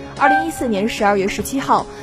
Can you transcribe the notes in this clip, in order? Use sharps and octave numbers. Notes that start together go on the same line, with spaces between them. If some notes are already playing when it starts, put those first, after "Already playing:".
G5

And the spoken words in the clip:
二零一四年十二月十七号。